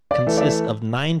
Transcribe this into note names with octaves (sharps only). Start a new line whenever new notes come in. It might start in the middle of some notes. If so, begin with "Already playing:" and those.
D5
E3 A3
D5
E5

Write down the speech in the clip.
consists of nine